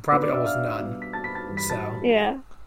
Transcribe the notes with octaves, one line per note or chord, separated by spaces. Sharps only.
B2 B3 D4 B4 B5
D5 D6
E5 E6
F5 F6
B2 G3 B3 D4
B6
A5 A6
B5 B6
A5 A6
G2 E3 G3
B5 B6
A5 A6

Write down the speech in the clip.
Probably almost none. So yeah.